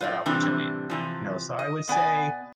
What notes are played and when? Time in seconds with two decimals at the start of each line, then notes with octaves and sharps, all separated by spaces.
0.01 A2 A3 F4
0.26 A2 C3 E3 G3 C4 D4
0.90 C3 E3 F3
1.59 D#5
1.88 B2 B3 D5 G#5